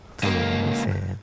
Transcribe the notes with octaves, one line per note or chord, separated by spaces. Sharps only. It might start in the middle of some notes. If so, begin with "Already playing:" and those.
C#2 A#3